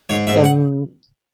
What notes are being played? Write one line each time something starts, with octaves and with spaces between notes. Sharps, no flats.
G#2 C#5
G#2 E5
F#5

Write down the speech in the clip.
Ähm,